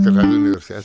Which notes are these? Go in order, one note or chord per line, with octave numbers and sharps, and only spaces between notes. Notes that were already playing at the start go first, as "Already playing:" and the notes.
Already playing: G3
D4